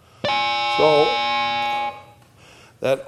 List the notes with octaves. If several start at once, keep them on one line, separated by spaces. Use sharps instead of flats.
D5 G#5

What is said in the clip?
So, that